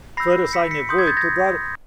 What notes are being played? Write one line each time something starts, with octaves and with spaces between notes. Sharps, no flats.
B5 E6 G6 A#6 C7
B6 C#7
B6 C#7
C6 D#6 G6
G#6
G6 A6
G#6 A#6